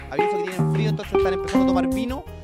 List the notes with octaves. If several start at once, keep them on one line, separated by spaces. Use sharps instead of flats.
G#4
D#2
G4
C4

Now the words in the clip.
Aviso que tienen frío, entonces están empezando a tomar vino